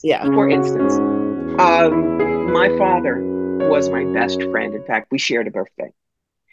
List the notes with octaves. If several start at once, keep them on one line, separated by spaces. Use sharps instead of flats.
C#3 C#4
F#4
G#2 C#4
E2
E4
G#4
B4
F#2
C#5